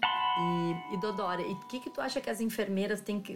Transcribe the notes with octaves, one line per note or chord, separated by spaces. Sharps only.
F#5 A5 B5 C6